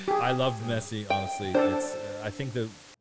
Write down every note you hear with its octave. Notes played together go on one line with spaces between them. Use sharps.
G4 G#4
G5
D4 A4 C5 A5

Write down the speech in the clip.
I love Messi. Honestly, it's uh, I think that